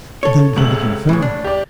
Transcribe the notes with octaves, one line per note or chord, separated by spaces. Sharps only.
A4 C#5
C#2 C3 F#7
A2 C#3 E3
D4
G4 D5